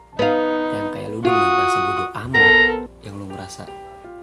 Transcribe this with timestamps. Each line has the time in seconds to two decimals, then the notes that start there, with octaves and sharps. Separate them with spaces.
0.19 B3 D#4 F5
1.25 F4 F#4 D#6
2.34 B3 C4 A4 A#4 A#5